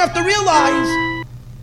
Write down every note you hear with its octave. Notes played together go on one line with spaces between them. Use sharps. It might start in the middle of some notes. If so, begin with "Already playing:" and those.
G#5
E4 C5
B5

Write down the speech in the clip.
have to realize